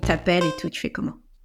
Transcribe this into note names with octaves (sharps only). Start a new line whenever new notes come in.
A#1
C5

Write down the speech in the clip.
t'appelle et tout, tu fais comment?